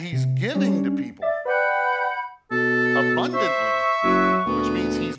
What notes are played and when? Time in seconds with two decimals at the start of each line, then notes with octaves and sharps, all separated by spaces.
0.12 C3
0.54 G3 C#4 D4
1.22 D5 E5 A6
1.45 B4 D5 F#5 G5 B5 G6
2.51 B2 A4
3.34 C5 E5 C#6
4.03 F#1 F#3
4.46 D2 A#2 B3